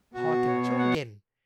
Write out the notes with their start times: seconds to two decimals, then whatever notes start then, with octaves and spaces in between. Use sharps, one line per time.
0.14 B2 F#4
0.47 C#5
0.78 F#5